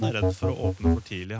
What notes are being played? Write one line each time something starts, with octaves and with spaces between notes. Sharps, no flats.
A2
F#2
F#2
F#2
E2